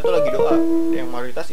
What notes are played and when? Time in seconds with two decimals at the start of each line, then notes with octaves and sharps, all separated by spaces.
0.04 A#4
0.16 D5
0.28 D#5
0.39 A#4
0.51 E4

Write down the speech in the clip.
tuh lagi doa yang mayoritas